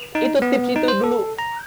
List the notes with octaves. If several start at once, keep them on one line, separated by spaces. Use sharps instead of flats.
D#4
B3
D#4
C5
A4
A#5